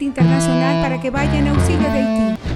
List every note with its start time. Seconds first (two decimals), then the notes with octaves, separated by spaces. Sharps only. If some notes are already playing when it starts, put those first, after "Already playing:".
0.20 E3
1.16 C#2
1.57 F2
1.80 A3